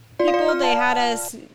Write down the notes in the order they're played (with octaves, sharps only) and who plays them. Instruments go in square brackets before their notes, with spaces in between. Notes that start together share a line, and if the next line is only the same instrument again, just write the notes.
[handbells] F4 [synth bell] D5
[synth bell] F5
D5
F6
[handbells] A5